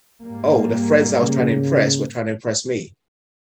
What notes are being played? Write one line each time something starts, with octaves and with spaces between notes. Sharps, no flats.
G#2 G3 A#3
C#3